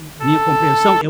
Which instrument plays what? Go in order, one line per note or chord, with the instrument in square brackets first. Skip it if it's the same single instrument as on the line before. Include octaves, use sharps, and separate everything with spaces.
[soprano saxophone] A4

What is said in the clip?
minha compreensão, é